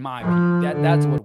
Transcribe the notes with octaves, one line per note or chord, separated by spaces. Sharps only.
F3
D3